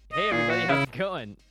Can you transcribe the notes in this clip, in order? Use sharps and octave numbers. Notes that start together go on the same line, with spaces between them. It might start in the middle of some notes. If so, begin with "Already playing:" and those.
D#5
A#2 G#4
F#4
C#3 E4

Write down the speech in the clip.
Hey everybody, how's it going?